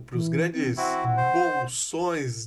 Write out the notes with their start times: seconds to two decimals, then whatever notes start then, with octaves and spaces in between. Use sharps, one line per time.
0.13 E3
0.54 C4
0.77 C4 E4 F#4 F#5
1.17 C5